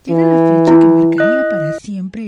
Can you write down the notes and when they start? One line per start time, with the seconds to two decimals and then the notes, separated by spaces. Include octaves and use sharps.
0.11 E3
0.68 E4
1.18 D#5 F#6